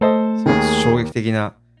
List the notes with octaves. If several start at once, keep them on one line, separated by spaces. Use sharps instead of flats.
A3 A4 C5 D#5
D#2 D#3 G#4